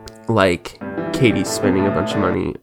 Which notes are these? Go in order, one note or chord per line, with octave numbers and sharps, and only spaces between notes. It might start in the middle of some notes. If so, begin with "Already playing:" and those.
Already playing: A2
G2 G3
E3
E3
G2 G3
A2 A3
B2 B3
A2 A3
D3 D4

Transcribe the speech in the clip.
like Katie's spending a bunch of money.